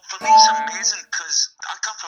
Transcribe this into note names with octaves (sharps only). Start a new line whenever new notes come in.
A3 A#3 D#5 A5